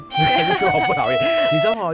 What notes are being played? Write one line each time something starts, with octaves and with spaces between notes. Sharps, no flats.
G5
F#5
E5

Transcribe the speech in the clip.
这个就是我不讨厌。你知道吗？